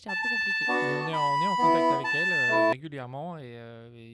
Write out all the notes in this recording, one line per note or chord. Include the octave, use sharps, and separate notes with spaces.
A5
A5
B3 D4 F#4
B5
B3 E4
A5
A3 E4